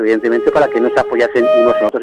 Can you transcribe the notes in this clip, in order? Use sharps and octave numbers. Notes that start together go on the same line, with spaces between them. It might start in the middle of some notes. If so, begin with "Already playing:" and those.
G#4
D#5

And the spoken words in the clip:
evidentemente, para que no se apoyasen unos en otros